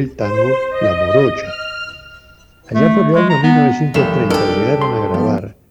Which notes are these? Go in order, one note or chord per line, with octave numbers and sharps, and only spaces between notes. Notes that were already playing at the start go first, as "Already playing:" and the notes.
C5
D#5
F6
A3
G#3
A#5
B3
F1 C3 D#3 G3 G4 E7
D4 D#4 G4 A4 A#4
C6
F3 B3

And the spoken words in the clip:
el tango La Morocha. Allá por el año 1930 llegaron a grabar